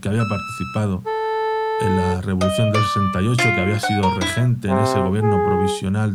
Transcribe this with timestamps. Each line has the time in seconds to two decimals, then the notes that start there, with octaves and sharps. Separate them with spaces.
0.20 E6
1.06 A4
2.41 D#5
2.74 D5
3.38 F4
3.83 F#5
4.03 A#4
4.21 E4
4.69 C3
5.21 G#4